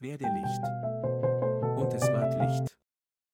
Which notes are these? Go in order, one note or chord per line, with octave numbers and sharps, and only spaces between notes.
G3 G5
B2 G5
B2 F5
A3 E5
B2 C5
B2 C5
A3 C5
B2 A4
B2 C5
C3 D5
A3 E5
C3 F5